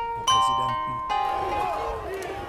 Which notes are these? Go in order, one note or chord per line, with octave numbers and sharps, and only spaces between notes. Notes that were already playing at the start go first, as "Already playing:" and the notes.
Already playing: A#4
D5 G5 A#5 C6
D#4
G#4 D5 G5
G#4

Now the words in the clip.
på presidenten.